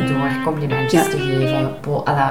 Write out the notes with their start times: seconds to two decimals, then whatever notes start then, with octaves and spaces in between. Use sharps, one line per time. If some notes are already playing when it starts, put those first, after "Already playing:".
Already playing: C4
0.71 A4
0.95 G4
1.19 F#4
1.42 D#4